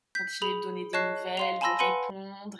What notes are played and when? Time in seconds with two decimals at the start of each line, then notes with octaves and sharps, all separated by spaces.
0.15 G6 B6
0.42 G#4 B5 F7
0.93 C#5 D#5 A5 C#6 F#6 C7
1.37 F5 C6 F7
1.61 G#5 A5 B5 C6 E6 A#6
1.79 B4 F#5 G#5 B5 C6 D#7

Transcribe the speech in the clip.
de donner des nouvelles, de répondre.